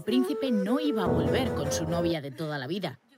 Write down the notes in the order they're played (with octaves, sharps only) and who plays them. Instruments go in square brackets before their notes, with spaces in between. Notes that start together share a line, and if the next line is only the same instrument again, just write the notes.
[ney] F#4
A4
B4
B4
A4
[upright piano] F#1 E2 B2 A3 [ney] B4
[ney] B4
B4
C5
C5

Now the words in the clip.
príncipe no iba a volver con su novia de toda la vida,